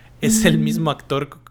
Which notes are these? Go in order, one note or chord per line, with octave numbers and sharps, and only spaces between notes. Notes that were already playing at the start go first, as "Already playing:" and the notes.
A3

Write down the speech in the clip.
es el mismo actor